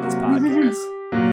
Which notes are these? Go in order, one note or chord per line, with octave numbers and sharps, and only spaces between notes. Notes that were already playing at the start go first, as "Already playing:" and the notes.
Already playing: C3 F#3 A#3 F#4
G4
A#2 F#3 A#3